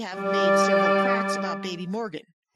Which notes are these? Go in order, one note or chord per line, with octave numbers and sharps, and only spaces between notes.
G3 D5